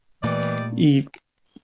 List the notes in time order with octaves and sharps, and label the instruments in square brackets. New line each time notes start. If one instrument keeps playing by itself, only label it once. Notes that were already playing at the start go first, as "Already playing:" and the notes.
[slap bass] A#2 A3 [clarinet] E3 [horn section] G3 D#4 D5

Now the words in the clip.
y,